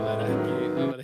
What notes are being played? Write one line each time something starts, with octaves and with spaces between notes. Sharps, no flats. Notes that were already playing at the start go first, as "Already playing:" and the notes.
Already playing: A2 G#3 B3 E4
D#3 F#3 B3
C#3 E3